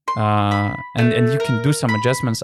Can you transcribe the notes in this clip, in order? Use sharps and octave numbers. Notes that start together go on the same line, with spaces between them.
C6
B5
A3
A#4
B5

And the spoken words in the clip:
uh, and and you can do some adjustments.